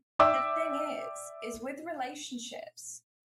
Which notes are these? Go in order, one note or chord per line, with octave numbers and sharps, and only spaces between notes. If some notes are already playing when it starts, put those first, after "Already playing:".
D5 E5 G5 D6 E6